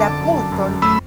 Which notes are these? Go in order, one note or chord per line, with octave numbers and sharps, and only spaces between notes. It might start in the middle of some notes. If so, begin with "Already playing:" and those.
Already playing: D3 A5 D6
F#2
F#2
A3 B5 E6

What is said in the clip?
apóstol,